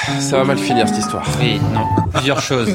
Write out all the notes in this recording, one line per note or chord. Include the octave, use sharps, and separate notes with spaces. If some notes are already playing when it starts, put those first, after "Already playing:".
C#3
G3
D4
F#5
G#3
D#6
D2
D3
A1
A5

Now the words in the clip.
ça va mal finir cette histoire. Oui, non, plusieurs choses.